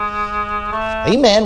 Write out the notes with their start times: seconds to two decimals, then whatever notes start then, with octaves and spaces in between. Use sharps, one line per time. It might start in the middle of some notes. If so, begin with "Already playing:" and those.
Already playing: G#3
0.72 A3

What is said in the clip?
Amen.